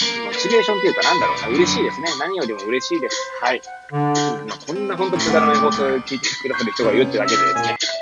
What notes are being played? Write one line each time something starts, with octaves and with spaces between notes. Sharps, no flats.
A#3
B4
D2 D5
F#2 D3
C5
D3 D4
C4
C4 G#4 C5 A#5
A2 C4
G#3 A3 A4 A#4 D5 D#5 F#5 D6
G4
C2
C#6 G6 C7
C3 B3 C#4
E5
A#2 G#5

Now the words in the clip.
モチベーションっていうかなんだろうな、嬉しいですね。何よりも嬉しいです。はい。うん、まあ、こんなほんとくだらない放送を聞いてくださる人がいるってだけでですね、